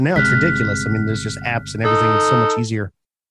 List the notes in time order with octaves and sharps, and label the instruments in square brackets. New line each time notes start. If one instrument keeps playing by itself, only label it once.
[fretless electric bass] G1 C3 G#3 [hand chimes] F6 F#6 B6
[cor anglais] D#4 [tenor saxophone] A4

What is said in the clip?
Now it's ridiculous. I mean, there's just apps and everything. It's so much easier.